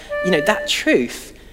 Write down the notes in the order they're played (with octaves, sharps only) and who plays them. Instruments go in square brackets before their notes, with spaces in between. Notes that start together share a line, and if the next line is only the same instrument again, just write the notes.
[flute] D5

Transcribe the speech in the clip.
you know, that truth,